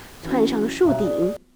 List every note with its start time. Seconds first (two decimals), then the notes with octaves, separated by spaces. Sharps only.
0.23 E3 F#3 C#4
0.85 B1 G4 E5 A#5 F#6
0.98 G#4 D5